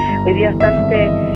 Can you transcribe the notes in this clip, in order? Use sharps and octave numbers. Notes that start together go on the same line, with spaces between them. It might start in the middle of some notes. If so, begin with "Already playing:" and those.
Already playing: G1 A#5
G2
E3
G1
G#1 E5
G2
E3 D#5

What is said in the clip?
hoy día bastante